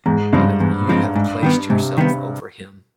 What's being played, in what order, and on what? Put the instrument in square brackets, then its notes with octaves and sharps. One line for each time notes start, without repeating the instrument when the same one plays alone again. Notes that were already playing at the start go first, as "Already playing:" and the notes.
[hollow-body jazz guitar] E2 [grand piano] G#2
[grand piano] G2 [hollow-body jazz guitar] C#3 F3 G#3 C4
[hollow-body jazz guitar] E2
C#3 F3 G#3 C4
G#2
D#3 G3 B3
[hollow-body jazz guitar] G#2 [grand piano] C3
[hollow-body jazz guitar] D#3 G3 B3